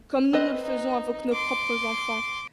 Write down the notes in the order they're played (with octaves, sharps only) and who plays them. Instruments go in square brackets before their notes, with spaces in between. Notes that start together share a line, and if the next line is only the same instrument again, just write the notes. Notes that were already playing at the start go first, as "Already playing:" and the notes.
[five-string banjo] C4 B4 D#5
[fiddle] D#4
C6 D6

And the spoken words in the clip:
comme nous nous le faisons avec nos propres enfants.